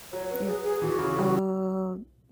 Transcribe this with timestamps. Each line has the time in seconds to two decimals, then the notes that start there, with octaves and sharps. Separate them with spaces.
0.12 F#3 C#5
0.29 B4
0.46 G#4
0.64 G#4
0.81 E3 F#4
0.99 C#3
1.17 C#3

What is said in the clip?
Jo. Uh,